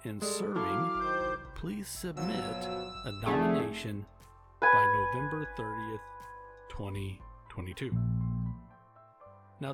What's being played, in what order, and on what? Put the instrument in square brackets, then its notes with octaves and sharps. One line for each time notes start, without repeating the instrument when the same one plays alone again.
[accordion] G3 [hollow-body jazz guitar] G#3 [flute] A4
[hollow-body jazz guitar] F#3 E4 A4 [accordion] F5 F6 [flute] D6
[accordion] D#3 C5 G6
[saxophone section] B2 F3 F#3 [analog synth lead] E6
[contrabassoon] F1 [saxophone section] D3 G#4 [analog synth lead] A3
[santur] B4 G#5
[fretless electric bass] A#1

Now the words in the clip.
in serving, please submit a nomination by November 30th, 2022. Now,